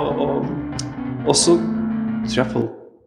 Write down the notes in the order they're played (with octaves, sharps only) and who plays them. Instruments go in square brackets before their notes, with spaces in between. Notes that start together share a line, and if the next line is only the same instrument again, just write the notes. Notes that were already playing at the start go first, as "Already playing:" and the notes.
Already playing: [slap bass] A#1
C#3 B3 C#4
C#2
C#3 C4 D4
C#2
B2 C4 D4
B1 D4
B3 C#4
B2
A#3 C4
B1
A#3
G#1 A3 B3
G#1
F#2
D3
A#2
B1
A#2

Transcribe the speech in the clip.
og, og så tror jeg folk